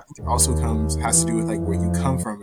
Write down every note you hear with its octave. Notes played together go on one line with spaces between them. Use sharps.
D#2
E3
F2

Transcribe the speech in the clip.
think it also comes has to do with like where you come from